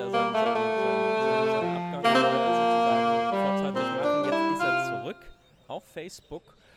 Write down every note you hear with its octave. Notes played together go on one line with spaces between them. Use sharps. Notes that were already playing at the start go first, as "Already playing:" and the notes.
Already playing: G3
A#3
A#2 A3
A#3
A3
G3
C3
F3
C3 A#3
C4
A#3
F3
A#2
G3
A#2 C4
D4
G3
D4
E4
C3 F4